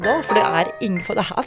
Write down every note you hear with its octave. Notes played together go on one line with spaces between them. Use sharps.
D2 C5 A6
G4 C#5 A#5 D#6
D#5
C7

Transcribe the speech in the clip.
da? For det er, ingen, for det er